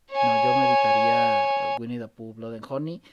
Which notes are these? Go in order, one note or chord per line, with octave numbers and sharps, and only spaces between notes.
C#5 G#5